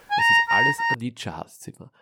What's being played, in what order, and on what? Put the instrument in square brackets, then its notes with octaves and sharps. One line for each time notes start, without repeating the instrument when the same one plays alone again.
[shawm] G#5
A#5
A#5
A#5